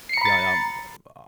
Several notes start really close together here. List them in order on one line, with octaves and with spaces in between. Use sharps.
C7 C#7 A#5 B5 A6